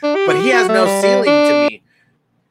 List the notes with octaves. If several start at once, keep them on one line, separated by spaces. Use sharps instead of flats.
D4
G4
F#4
G4
F#4
A3
G3
G3
D4